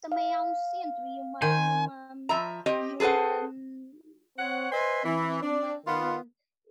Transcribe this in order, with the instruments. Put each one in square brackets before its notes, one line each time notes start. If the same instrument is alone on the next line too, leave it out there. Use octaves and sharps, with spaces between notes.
[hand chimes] F5
[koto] D#3 C5 [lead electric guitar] G#5
[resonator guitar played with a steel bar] F3 E5 A#5
C4 G4 D#5
G#4 A4 B4 C5 F#5
[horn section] C4 C#5 F#5
B4 C5 D#5 E5 G#5 C6
E3
D4
D#3 B3 F4